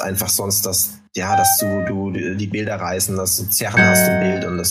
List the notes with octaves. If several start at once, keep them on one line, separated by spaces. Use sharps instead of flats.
G5
D#5
F#3 A3 C4 D#5 F#5 G6 G#6 C#7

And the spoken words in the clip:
einfach sonst, dass ja, dass du, du die Bilder reißen, dass du Zerren hast im Bild und das